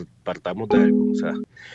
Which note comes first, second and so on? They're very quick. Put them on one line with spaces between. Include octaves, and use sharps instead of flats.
G#4 B3 G#3